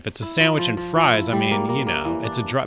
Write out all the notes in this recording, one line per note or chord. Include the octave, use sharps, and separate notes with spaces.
E4
F3
F3
F3
F3
E4
G3
A#3
A#3
A#3
E3
D4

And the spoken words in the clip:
If it's a sandwich and fries, I mean, you know, it's a dry.